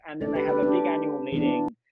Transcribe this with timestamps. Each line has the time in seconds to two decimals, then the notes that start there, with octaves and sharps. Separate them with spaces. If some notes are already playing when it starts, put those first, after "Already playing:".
0.21 D3 A3 D4 A4 D5
0.35 G4 B4
0.48 G4 B4
0.63 D4 G4
1.32 E3 B3 D4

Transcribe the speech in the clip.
and then they have a big annual meeting